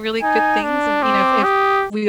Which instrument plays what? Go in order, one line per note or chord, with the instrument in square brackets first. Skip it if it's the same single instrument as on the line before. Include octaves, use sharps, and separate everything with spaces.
[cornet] D#4 [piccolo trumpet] G#5
[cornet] D4
[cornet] C4 [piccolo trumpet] D6
[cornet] G4 [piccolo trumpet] D#6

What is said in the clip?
really good things. And you know if, if we